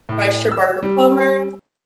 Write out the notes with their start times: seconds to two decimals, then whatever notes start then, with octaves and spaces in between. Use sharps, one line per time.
0.09 A2
0.52 E6
0.83 G3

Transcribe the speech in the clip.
Vice Chair Barker Plummer,